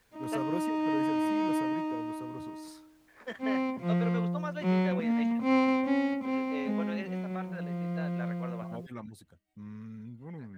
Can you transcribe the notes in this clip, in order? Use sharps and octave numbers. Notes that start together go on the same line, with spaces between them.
D#4
C4
F3
F#3
A#3
C4
C#4
C4
G#3
F#3
F3